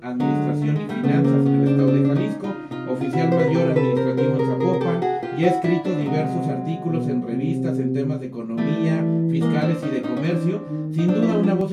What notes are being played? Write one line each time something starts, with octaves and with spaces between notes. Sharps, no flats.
D3 F#3 G#3
A3
G#3
G3 A3
C#3 A3 B3
A#3 C4
B3 C#4
C4 D4
D#4
C4 D4
D4
C#4 D#4
D#4 F4
C3 D#4 F4
F4
E4 F#4
C5
B4
A#4
G4 A4
A4 B4
A#4 C5
A#4 C5
G#4 A#4
G#4 A#4
A#4
G4 A4
F#4 G#4
F4 G4
E4 F#4
D4 E4
C4 D4
A3
C3 F#3 G#3
B2
C3
E3 G3 A3
G#3 A#3
C4 D4
C#4 D#4
C#4 D#4
C#4
E3 C4 D4
D#3
D#4
F3 C4 D4
E4
C#4 D#4
D4